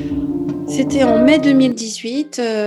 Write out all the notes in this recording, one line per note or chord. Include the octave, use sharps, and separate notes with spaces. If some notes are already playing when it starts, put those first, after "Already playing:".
Already playing: F#2 D3 F3
F#2
F3
F#2
D3
F#2
F3 D#5
F#2
D3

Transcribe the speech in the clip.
c'était en mai 2018.